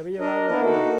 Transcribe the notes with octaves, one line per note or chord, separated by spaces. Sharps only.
D4 A#4 D#5
E3 A#3 B3 D4 E4 A#4
A#3 D#4 F#4 A4